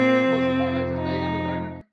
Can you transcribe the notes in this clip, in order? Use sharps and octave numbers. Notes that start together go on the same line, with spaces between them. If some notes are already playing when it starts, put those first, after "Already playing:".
Already playing: A#2 A#3 C4
F2 C3 F3
D#4